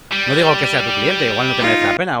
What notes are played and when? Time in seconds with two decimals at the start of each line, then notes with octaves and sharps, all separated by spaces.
0.13 G3
1.61 D#4 F4